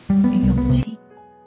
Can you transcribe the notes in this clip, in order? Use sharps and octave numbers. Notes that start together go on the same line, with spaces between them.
G3
B3
C2
B3
C3